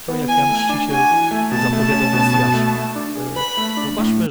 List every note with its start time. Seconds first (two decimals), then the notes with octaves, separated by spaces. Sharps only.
0.08 B3
0.28 E3 G#5
0.49 A3
0.69 D4
0.90 F#4 G#5
1.10 E3
1.31 A3
1.51 B2 A5
1.73 A3
1.92 C#4
2.13 B2
2.33 B2
2.54 A3
2.75 A3
2.95 D4
3.15 G#4
3.36 B4 B5
3.57 A3
3.77 D4
3.98 A2